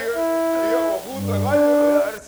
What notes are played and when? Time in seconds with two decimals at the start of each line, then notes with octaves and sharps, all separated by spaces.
0.15 E4
1.14 G2
1.50 D4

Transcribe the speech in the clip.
Iba- Íbamos juntos al baño, ¿no? Claro.